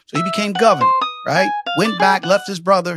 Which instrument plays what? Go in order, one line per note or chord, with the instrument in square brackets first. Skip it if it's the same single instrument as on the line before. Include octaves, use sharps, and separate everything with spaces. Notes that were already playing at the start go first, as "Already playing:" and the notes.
[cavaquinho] E5
F#5
C5
D#6
G#5
F5
D5
G#4
F#5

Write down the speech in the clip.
So he became governor, right? Went back, left his brother.